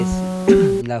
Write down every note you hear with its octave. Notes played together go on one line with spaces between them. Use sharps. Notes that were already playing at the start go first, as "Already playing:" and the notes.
Already playing: F#3
G3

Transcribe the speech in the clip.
es la